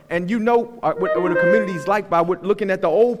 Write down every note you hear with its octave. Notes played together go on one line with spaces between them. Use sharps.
A#4
D#5
F4
D#4
C5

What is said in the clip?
And you know uh, what, what a community is like by looking at the old